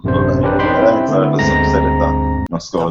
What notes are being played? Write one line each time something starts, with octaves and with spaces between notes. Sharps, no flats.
A1 F#2 C3 D4 C5
C#4 D4 G4 A#4 B4
D#4 D#5 G5 B5 C6
C4 E4
D3 A3 B3
D2 G2 G#3 C4 A#5 A#6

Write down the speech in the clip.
לא נעים, כנראה נצטרך לסבסד את המשכורת שלו.